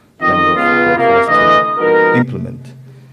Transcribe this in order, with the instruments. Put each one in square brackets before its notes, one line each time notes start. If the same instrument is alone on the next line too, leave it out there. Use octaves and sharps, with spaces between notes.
[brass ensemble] F2 D#3 D#5
C#2 B3 F4
C3 A#3
A2 D3 E3 B4 D#5
F2 G#2 B2 B3 A#4